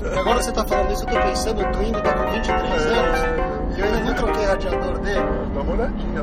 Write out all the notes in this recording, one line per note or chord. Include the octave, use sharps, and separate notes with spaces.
C6
F#4 C5 A#5
F#4 C5
F#5
F#4 C5 D#5
F#4 C5
D#5
F#4 A4 C5 D5
D#5
A#5
A5
F#4 A4 C5 A#5
A#5
F#4 C5 A#5
A5
G5
A5
F#4 C5
D#4 G4 A#4 A#5
A5
F#5
D#4 G4 A#4 D#5
D5
D4 G4 C5
D4 G4 C5 D#5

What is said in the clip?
Porque agora você tá falando isso, eu tô pensando, o Twingo tá com 23 É, anos meu. e eu ainda não troquei radiador dele. Dá uma olhadinha.